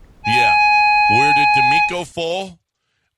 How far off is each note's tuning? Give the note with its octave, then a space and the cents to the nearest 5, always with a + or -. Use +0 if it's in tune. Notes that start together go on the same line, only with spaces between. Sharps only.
G#5 +10